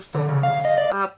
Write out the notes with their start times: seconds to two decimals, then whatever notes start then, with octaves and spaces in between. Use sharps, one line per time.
0.14 D3
0.29 C#3
0.43 F5
0.65 D#5
0.78 D5